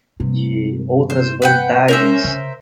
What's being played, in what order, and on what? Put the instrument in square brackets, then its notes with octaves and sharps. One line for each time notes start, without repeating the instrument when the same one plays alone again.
[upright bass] G2 C3
[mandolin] C5
B4 F#5 G5
[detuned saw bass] C#4 [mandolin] A#4 C5 E5
[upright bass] C#3